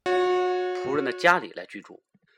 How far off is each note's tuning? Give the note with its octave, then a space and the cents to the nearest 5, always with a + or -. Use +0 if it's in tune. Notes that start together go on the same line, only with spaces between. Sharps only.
F#4 -30 C#5 +0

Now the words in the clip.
仆人的家里来居住。